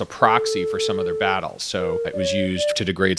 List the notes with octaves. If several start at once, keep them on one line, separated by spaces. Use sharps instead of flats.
A4
A#4
D5
C#5
D5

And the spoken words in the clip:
a proxy for some other battles. So it was used to degrade